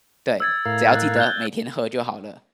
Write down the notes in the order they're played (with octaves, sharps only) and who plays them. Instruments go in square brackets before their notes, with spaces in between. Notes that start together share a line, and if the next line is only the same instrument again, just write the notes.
[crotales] E6 G#6 A6
[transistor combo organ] A2 A#4 F5
[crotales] E6 F#6 A6
F#6 G6 G7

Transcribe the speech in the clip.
对，只要记得每天喝就好了。